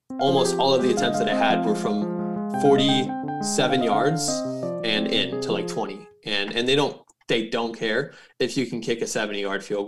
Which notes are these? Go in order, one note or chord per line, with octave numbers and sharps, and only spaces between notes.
C4
F5
F3 C5
G#4
C4 G4
F3
G#3 G4
G#4
D3 F5
D#5
G#3 F5
C4 D#5
F3 F5
G#3
G#3 F5
F3
G#3
G#3
C3 G5
F5
G#3
D#5
D3 G5
C4 G5
D3
G5
G#3
D3 G5
F5
C4
D#5
D3 F5
D3 F5
C4 D#5
C3
F3 D5
F3
C4
C3
C3 G#4
F3